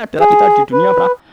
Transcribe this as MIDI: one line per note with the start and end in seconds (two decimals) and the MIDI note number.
0.20 0.62 68
0.72 1.12 71